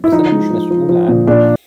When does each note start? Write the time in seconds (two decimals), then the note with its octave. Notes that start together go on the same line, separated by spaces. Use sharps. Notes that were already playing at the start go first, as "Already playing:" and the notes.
0.04 E4
0.12 F3 D#4
0.32 G#3
0.50 F3
0.70 F3
0.89 F3
1.08 A#2
1.27 A#2 D4